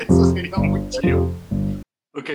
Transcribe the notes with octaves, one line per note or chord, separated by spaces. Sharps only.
F2 C3 F3
G1
F2 C3 F3
G1